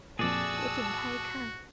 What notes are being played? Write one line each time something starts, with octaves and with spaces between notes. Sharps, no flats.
F2 A#2 F#4 G#4 D5 A5 E6